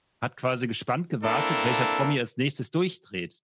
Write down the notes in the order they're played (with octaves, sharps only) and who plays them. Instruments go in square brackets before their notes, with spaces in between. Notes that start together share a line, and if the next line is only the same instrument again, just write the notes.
[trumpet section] A#3 C4 D4 E4 A4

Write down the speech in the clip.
hat quasi gespannt gewartet, welcher Promi als nächstes durchdreht.